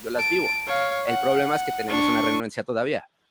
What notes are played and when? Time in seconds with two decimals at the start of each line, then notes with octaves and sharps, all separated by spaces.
0.16 A5 D7
0.67 C#5 F5
1.08 F#5
1.88 D4 C#6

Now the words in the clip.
yo las vivo. El problema es que tenemos una renuencia todavía.